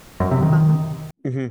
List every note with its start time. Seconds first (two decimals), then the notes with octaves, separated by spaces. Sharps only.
0.20 F#2
0.31 C3
0.42 D#3